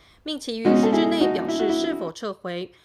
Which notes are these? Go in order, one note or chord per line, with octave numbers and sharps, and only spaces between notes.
B2 G#3 C#4 D#4 F#4
A4
E4 G#4
D#4 F#4
E4
F#4
E4